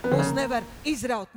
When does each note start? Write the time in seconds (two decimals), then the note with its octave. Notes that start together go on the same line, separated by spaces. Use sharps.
0.04 B3
0.11 D3
0.19 C#3
0.26 A#3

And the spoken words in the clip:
mūs nevar izraut